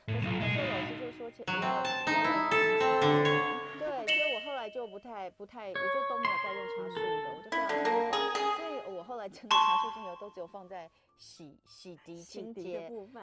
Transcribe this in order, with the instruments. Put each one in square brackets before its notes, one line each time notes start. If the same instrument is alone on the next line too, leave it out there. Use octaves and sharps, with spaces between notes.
[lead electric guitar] A2
B1
G#3 D#5
D#4 F#4
[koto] F#3
C4
A5
D#4
E4
A4
C4
D3
C#5
[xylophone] D#5 C#7 E7 F#7 G7
[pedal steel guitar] C#5
C6
A#4
A4
[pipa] E4
D3
A#3
G#4
G#4
[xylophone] A5 C6 C#6